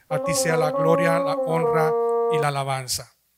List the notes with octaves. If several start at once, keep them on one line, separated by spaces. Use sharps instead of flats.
C4
C#4
C4
B3
C4
C#4
C#4
C4
B3
A#3